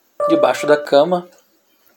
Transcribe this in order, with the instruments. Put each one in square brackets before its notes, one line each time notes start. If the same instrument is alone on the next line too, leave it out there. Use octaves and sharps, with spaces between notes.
[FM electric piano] D5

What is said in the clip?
debaixo da cama,